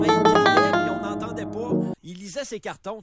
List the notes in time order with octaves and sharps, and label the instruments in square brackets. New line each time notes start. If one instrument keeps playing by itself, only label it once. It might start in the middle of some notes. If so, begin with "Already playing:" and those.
Already playing: [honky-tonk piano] A#1 G#2 E3
[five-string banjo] A4
A4
G#4
G4
G#4
F4
[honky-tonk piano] D#3 F#3 A#3